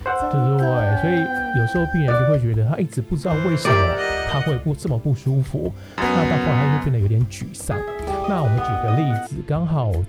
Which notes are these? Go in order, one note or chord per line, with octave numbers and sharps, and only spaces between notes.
A4 C5 F#5
G5
D5 F#5
E3 C5
G4 A#4 D5 E5
D#5 F#5
F#2 B3
G#4
E5
G3
D#5
B4
B3
D#5
D#5
F#5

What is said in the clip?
对不对，所以有时候病人就会觉得他一直不知道为什么他会不这么不舒服，那到后来他就会变得有点沮丧。那我们举个例子，刚好